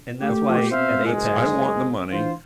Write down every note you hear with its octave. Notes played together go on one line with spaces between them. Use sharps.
A3 G4
B2 C4 C5 E5 F5
F#1 G#3
E3 D4 F4 C5